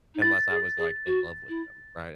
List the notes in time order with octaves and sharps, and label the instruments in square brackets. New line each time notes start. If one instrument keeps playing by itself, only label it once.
[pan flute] D#4
[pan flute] E4 [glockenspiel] A6
[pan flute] G#4
G#4
F#4
E4